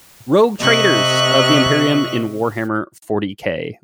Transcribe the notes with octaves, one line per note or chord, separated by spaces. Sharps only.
C3 D#5 E5 C#6 F#6